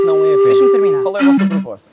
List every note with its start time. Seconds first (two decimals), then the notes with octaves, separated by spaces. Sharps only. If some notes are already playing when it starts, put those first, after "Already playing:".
Already playing: G4
1.20 C#4
1.39 G3
1.50 G3